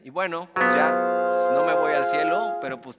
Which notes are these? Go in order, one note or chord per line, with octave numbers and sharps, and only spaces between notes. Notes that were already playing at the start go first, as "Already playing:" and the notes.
F#3 B3 F4 G#4 C5 F5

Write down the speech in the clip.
y bueno, pues ya no me voy al cielo, pero pues